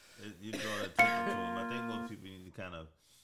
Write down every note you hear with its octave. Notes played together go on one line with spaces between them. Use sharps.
A#3 F4 F5 C#7